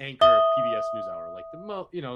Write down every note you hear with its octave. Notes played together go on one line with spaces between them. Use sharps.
E5 D#6 G7